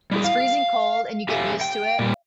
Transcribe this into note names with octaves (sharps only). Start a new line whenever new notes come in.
G3 E4 G#4
F5
G4 A4 E5 F5 G#5
G5
A#2 G3